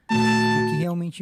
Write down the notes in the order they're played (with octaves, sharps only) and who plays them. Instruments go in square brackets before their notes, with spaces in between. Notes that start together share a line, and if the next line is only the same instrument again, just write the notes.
[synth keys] A#2 D#3 A3 [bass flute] F#4 [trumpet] A5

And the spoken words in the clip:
o que realmente